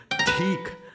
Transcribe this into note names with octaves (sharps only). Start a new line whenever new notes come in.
G5
A#5
B4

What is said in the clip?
ठीक